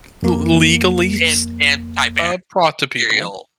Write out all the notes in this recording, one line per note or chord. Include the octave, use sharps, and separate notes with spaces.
F2 A#3